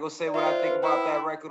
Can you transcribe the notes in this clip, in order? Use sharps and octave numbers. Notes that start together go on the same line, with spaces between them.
D5
F4 E5
C5
C5
B4
E4 G5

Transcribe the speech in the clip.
gonna say what I think about that record